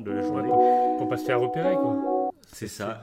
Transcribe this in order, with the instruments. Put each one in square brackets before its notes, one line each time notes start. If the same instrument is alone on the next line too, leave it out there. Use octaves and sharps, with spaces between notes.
[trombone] B3 [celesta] D#4
[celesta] F#4 B4 F#5
D#4
F#4 B4 F#5
[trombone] C#4 [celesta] D#4
[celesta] F#4 B4 F#5